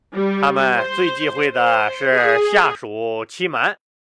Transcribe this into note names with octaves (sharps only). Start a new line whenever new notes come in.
G3
C5
C5
G#4